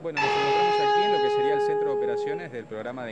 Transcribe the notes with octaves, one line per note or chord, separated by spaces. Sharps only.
G#4 A5